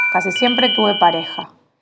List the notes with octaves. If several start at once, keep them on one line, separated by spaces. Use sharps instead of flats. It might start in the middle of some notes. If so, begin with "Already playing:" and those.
Already playing: B5 F#6 D7
F#7
G7
F#7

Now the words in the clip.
Casi siempre tuve pareja.